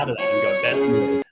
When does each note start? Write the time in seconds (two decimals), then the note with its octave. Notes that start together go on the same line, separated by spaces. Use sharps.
0.19 C#5
0.71 C#4 G#4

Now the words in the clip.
out of that and go better. Yeah.